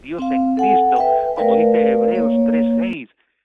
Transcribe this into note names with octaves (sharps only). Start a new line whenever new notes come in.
C4 F5
A4 F#5 G#5
B4 E5 G5
A3 A#4 B4 D5 F5
A#3 C#5